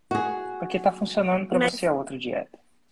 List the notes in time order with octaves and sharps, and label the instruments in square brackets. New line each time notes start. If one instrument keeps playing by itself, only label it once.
[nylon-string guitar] F#4 G#4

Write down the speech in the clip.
Porque tá funcionando para Mas- você a outra dieta.